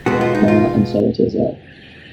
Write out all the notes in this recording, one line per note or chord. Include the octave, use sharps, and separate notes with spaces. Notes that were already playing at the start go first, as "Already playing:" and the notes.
B2 G#3 B3 F#4
F4
D#4
F4